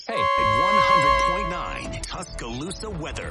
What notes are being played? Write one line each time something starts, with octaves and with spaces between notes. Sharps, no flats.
C#5 C6